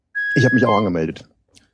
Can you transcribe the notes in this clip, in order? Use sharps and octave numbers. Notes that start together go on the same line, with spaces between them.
G#6
C6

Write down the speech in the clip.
ich habe mich auch angemeldet.